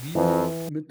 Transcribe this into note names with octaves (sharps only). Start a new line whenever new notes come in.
F2 E3